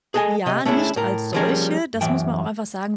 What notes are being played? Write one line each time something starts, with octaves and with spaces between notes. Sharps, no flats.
G#4 A4 D#5 F5 G#5
C3 D#5
A3 C#4 D4 E4 G#4
A2 A#4
F3 G3 A#3 C#4 G#4 A#4
F#2 E3 G5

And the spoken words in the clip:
ja, nicht als solche. Das mhm. muss man auch einfach sagen.